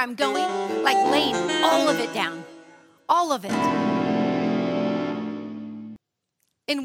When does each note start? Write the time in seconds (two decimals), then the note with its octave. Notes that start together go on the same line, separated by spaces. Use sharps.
0.21 G#3
0.35 F#4
0.48 G3
0.69 A2
0.86 G4
1.04 D2
1.33 F3
1.48 D#4
1.71 C#4
1.87 E3
3.49 F1 A2 D#3 G#3 D4 E4 F#4